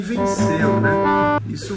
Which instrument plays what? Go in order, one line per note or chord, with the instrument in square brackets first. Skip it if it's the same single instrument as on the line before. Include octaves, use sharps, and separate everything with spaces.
[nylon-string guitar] F#2 [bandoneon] G3
[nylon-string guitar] A2 [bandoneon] G3
[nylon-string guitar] A2 [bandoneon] G3
[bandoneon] G3
D4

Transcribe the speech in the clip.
venceu, né? Isso